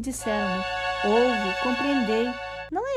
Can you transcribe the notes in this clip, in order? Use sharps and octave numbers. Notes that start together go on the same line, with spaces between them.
C#5 F#5 A5